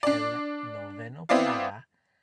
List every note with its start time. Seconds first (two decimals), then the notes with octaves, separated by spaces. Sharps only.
0.03 D4 D5
1.29 B3 C4 E4 D5 F5